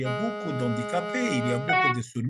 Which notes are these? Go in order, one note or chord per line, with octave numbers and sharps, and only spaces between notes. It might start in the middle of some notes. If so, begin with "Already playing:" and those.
G#3
F#4 F#5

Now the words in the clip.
y a beaucoup d'handicapés, il y a beaucoup de sourds